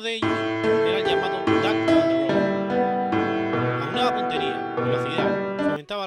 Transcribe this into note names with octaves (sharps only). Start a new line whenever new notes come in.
A2
A3
G4
A2
E4
G3
B3
A2
B2
B3
G4
B2
G3
D4